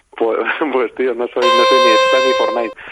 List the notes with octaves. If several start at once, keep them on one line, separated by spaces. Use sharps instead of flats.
C5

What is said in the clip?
Pues, pues tío, no soy, no soy ni de FIFA ni Fortnite.